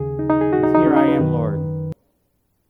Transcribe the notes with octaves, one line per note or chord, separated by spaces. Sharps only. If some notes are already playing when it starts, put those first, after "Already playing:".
Already playing: D#2 C#3 G#4
D#4
D#4
G#4
F#4
D#4
D#4
C#4
D#4
B4
F#2 D#3